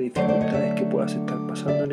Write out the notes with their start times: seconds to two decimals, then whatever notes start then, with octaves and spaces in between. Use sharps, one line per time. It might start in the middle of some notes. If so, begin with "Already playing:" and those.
0.16 D3 F#3 A3 D4 C5 D5
0.28 C5 D5
0.41 C#5 D#5
0.53 D5 E5
1.68 D5 E5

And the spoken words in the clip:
dificultades que puedas estar pasando en